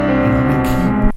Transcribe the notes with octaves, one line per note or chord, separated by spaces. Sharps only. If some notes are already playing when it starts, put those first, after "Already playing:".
Already playing: C2 D4
C4
B2
G#3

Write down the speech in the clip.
You know, and keep